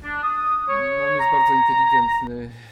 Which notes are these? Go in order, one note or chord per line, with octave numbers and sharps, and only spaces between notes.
D4
D#6
C#5
A#5